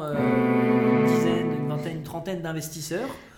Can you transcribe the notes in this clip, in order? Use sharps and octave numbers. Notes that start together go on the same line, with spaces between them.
B2 A3